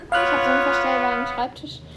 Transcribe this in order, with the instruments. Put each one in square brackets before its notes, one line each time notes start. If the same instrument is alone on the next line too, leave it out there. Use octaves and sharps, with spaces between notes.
[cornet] B3 [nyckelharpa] F4 C#5 [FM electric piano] F5 F6 F#6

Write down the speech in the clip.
Ich habe so einen verstellbaren Schreibtisch.